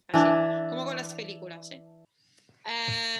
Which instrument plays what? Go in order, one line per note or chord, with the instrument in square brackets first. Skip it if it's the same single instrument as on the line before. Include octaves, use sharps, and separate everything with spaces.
[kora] E3 D4